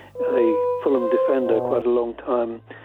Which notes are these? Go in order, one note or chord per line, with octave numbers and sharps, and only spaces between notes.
B4
C5
B2